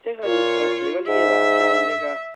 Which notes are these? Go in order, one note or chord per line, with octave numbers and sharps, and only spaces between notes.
A#2 F4 C#5
G#2 E5